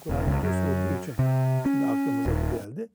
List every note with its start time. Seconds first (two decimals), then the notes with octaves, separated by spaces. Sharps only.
0.09 E1
0.27 C#2
0.43 F#2
1.19 C3
1.66 C#4
2.26 D#1